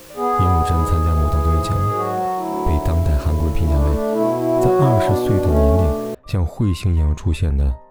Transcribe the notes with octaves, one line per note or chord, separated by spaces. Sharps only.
B3 G#4
G#2
E3
G#2
F#3 F#4
D2 E4
C#3
A3
A3 D4
E4
D4
B2 E4
E4
F#3 F#4
E4
B2 D4
D4
A3 C#4
D4
B2